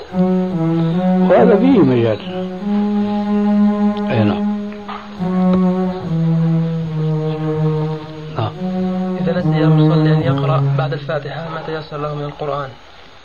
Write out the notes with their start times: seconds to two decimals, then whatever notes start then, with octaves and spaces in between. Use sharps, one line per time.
0.12 F#3
0.54 E3
0.96 F#3
1.81 G#3
2.23 F#3
2.65 G#3
5.18 F#3
6.04 E3
6.87 D#3
8.56 F#3
9.41 D#3
10.25 C#3